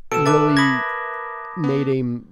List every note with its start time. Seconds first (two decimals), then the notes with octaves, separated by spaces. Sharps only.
0.12 B2 A4 D7 E7
0.26 A#4 B4 E5 A5 D6 A6
0.57 B5 D#6 G#6 A#6
1.64 B3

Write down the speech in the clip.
really made a